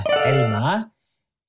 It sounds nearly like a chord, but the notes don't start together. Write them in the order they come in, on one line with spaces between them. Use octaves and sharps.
D#5 D5 F#5 A4 F5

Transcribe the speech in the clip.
အဲ့ဒီမှာ